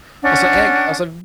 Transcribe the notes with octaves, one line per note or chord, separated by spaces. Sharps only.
C#4 D4 F#5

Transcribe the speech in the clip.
Altså, jeg altså,